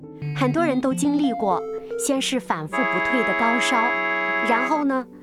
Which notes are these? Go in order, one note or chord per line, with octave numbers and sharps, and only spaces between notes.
D3
B3
F3
C#4
F5
A4
A#4
E4 G#4 C#5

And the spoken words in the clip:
很多人都经历过，先是反复不退的高烧，然后呢，